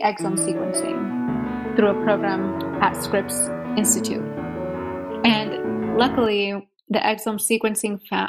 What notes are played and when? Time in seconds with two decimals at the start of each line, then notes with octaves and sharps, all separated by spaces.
0.19 E3
0.38 D4
0.55 F#3
0.74 E4
0.91 B3
1.10 B2
1.28 D2
1.46 B3
1.64 A3
1.82 B2
2.01 E3
2.19 E4
2.37 F#2
2.55 F#1
2.73 E2
2.92 F#1
3.10 B3
3.28 D5
3.46 E2
3.65 B3
3.83 A2
4.00 A3
4.19 D3
4.37 E2
4.56 F#3
4.74 F#2
4.92 F#2
5.10 A3
5.28 D3
5.46 F#4
5.64 A2
5.82 A1
6.01 F#2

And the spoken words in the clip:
exome sequencing through a program at Scripps Institute, and luckily, the exome sequencing